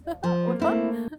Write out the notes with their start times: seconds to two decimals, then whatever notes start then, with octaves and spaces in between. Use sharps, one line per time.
0.24 F3
0.47 A#3
0.60 A3 C4 E4
0.71 A#3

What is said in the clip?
Ja. Oder?